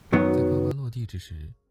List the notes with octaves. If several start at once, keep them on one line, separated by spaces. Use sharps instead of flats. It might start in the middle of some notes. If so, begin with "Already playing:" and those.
F#2 D#3 F#3 B3